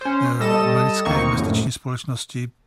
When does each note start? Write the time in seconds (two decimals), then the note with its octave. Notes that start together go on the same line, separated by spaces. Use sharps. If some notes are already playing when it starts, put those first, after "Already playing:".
0.01 C#4 C5
0.40 G3 A4 D#5 E7
1.05 D2 D#3 A#3 C4 D#4 C#6
1.37 A#1 F#2 A2